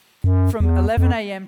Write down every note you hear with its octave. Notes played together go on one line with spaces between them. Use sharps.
F#2
E2
F2